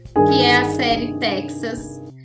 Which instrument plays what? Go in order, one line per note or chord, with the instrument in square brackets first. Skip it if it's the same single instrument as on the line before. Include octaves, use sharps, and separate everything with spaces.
[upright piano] G2 D#3 G#4 G#5